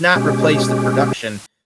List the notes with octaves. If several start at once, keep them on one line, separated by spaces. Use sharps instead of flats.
B2 G#3 C#4 G4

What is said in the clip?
not replaced the production